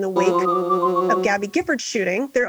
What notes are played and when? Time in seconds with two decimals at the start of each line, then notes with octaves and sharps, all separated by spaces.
0.16 F3 B5
0.24 F#3
0.31 F3
0.34 C6
0.40 F#3
0.45 F3 D#6
0.52 D6
0.55 F#3
0.62 F3
0.69 F#3 D6
0.78 F3
0.82 C6
0.85 F#3
0.93 F3 C#6
1.01 F#3
1.09 F3 C#6
1.16 F#3